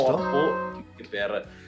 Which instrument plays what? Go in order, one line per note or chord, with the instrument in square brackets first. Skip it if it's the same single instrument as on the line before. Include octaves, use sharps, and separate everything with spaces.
[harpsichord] F#3 D#4 [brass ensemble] C5